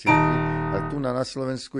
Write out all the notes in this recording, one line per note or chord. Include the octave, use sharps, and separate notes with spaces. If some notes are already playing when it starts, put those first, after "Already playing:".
D#1 D#4 A5 A#5 D7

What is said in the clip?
cirkvi, ale tu na, Slovensku